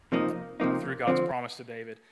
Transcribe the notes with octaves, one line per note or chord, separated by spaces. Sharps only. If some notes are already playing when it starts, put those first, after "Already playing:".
C3 F3 A#3 D#4
C3 F3 A#3 D#4
D3 F3 C4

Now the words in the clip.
through God's promise to David.